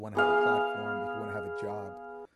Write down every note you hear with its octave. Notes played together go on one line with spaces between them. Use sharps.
B3 G#4 F5